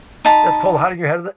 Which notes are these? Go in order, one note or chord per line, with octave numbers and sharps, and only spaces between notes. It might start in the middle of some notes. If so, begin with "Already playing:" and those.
D#4 A5 B5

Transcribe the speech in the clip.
That's called hiding your head.